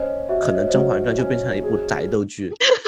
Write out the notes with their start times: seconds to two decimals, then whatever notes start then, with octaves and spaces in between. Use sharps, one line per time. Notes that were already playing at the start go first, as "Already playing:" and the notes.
Already playing: C#4 C5 D#5
0.29 F#4 E5
0.42 D#5
0.55 C#5
0.68 C5 D#5
0.74 F#3
1.18 C#4
1.63 G#4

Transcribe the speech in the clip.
可能《甄嬛传》就变成了一部宅斗剧，